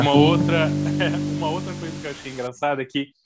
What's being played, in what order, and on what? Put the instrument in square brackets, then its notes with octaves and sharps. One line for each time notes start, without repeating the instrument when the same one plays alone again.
[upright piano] G1 D4